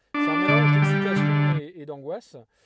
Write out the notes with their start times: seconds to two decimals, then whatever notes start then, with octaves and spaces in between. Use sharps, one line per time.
0.14 D4
0.48 D3 D5
0.82 G3
1.16 D3